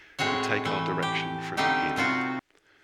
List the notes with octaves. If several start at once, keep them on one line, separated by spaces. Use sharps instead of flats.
A2 G#3 C4 F#4 C#5
E3 A3
G4
D3 G3 A3 C4 D#4 G4
C3 C4 F4 F#4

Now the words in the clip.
We take our direction from him.